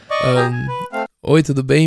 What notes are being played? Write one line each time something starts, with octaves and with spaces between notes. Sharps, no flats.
D5 D#5 C#6
G4 G#4 A#5
G#5
B4
A3 C4 F5